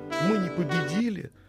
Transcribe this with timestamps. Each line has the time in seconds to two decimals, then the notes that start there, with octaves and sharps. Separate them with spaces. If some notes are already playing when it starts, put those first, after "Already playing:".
Already playing: D3 G3 B3
0.11 E4
0.69 F#4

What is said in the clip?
мы не победили,